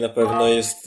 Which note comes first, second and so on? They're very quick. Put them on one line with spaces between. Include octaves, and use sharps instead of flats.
C#6 G#5 D#6 F5 A5